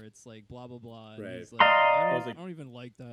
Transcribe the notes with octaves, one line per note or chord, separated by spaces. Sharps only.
D5 D#5 F5 A#5 C6